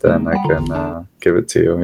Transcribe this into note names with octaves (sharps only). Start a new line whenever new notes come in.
C#3 G#3 A#3 D#4
G3 F#5 G5 B5
D3 F4 A#5
D4 A4 A5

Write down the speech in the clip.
then I can uh, give it to you.